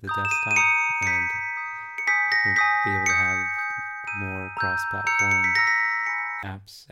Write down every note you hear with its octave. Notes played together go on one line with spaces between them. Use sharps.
A#5 D#6 G6
E7
D#7
D#7
A#5 D#6 G6 C#7
C#7
A#5 D#6 G6 B6
A#5 D#6 G6
C#7
G#5 D#6 G6 B6
A#6
G#5 D#6 G6 B6
G#5 D#6 G6 C#7
G#5 D#6 G6
A#5 E6 G6 D#7
A#5 E6 G6
A#5 E6 G6 C#7
C#7
C#7
B6
A#5 E6 G6 A#6
B6
G#5 B5 G6 C#7